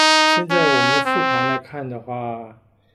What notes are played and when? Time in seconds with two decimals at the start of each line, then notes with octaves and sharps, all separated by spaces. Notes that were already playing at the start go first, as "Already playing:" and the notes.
Already playing: D#4
0.51 C#4
1.06 C4